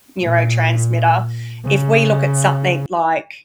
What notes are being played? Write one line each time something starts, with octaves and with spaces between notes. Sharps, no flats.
A#2
C#3